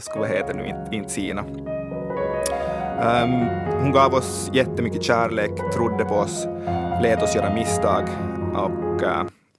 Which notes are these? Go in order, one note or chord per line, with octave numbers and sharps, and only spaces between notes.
D#5
C#3 C#5
C#2 F5
F#3 F#5
C#2
C#2
C#3
F#3 D#5
F#3 B4
B4
C#2 C#5
D#5
C#2 C#5
F5
D#5
F#3
F#5
C#2
F5
F3 F5
F#2 F#4
F#2 G#4
F3 G#4
F#4
G#3 F4
F#4
F#2
F#2 G#4
F3 A#4
F3
F#2 B4
B4
F#2 C#5
G#3 F#5
F#5
F3 F5
D#5
F3
F2 F5
F#5
F2 F5
G#3 D#5
F2 F5
F2 G#4
G#3 F#4
F#4
F2 F4
F2 D#4
F3 F4
G#4
F2 F#4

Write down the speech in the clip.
skulle vad heter nu, inte, inte sina. Um, hon gav oss jättemycket kärlek, trodde på oss, lät oss göra misstag och uh,